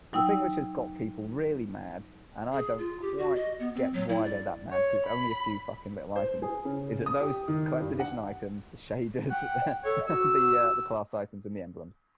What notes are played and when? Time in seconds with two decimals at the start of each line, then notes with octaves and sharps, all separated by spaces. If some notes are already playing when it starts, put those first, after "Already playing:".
0.13 F#3 D#4 G5 E6
2.52 G#4
2.78 F4
3.01 G4
3.18 F#4
3.35 D#5
3.59 B3
3.75 C4
3.93 F#3
4.09 E4
4.24 D5
4.71 C#5
5.06 B5
6.16 C5
6.42 G#4
6.65 C#3
7.06 D#6
7.21 G4
7.48 D#3
7.80 G2
8.00 F#5
9.30 F#5 G5
9.84 A4 C#5
10.08 F#4 E6